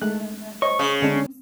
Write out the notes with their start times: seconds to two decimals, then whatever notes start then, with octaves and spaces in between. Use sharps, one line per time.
0.02 G#3 A3 F#6
0.62 C5 C#5 D#5 C#6
0.79 C#3 D#6
1.02 D3 G#3 C#4 D4